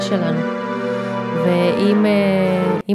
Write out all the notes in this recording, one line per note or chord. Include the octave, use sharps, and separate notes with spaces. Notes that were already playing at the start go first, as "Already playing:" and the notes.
Already playing: B2 G3 A#3 D5
B4
A#4
G2 D#3 G#3
A4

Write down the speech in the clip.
שלנו. ואם אה,